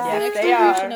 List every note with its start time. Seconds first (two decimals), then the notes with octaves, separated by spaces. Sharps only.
0.11 G#4
0.42 F4
0.57 F4